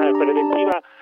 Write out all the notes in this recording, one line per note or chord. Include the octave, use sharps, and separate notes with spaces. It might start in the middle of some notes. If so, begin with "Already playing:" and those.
Already playing: D4 G4
A#5
A5
D5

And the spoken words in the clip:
eh, preventiva